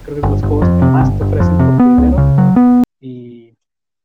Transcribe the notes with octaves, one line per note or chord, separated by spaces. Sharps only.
G1
G1
F2
C3
G1
G1
F2
C3
B3
C#2
C#3
F#3
B3